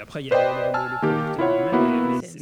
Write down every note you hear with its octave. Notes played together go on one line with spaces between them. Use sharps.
B4 C5 D5 D#5 G5
G#5 A5 E6 F6
D#3 A#3 G4 A5
E4 F4 C#5 F#5
A#3 B3 E4 F#4 B4